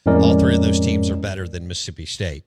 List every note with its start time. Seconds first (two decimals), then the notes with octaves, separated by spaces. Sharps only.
0.06 F2 A2 G#3 C#4 A#4 D5